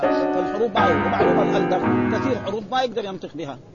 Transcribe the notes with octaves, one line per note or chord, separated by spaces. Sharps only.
C#4 D4 F#4 D#5
C#2 G2 D#6 G6
D3 F3 B3 G4
E2 G#2 B2